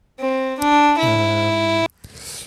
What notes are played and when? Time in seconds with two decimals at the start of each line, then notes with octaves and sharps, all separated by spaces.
0.20 C4
0.59 D4
0.99 E4